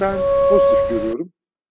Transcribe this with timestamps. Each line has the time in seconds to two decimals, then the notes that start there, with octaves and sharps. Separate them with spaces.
0.11 C#5